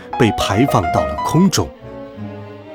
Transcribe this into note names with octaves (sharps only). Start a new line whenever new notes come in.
G#5
F#5
D#5
F5
D#5
F5
D#5
B5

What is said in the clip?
被排放到了空中。